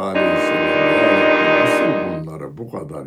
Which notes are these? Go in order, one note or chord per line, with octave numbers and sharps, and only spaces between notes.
G2 A#2 D3 D#3 D4 D#4